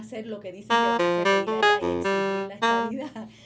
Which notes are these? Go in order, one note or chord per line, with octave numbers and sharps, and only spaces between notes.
A#3
F3
G3
A3
G#4
F2
G3
A#3